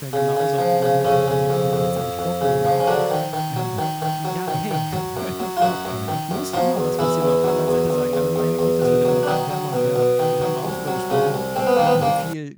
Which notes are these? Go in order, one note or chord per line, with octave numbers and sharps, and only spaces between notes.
C#3
C#3
F3
C#3
F2 C#3 C#4
C#3
F2
F2
F2
F2
C#3
F3
C#4
D3 F#3 D4
D#3
D#3
F#3
D#3
D#3
F#3
D#3
D#3
F#3
F#2
F#3
F4
F#2 F#3 F#4
F#2
D#3
F#2
F3 F#3 F4
E2
E2 E3 E4
E2
F#3
E2
E2
E2
E2
E2
B2
F#3
D4
D#3 F#3 D#4
F#3
B2
B2
D#3
F#3
C2
F#3
C2 C#3 C#4
C2
C2 C4
B3
D#3 A#3
B3
C2 A#3